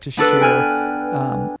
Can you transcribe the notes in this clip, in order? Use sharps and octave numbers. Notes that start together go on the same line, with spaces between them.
B3 D4 A4 B4
G5 G#5 F6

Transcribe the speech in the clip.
to share um,